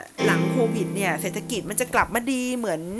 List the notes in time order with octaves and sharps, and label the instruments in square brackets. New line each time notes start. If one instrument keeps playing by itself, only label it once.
[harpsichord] A#2 E3 G3 A3 C4 C6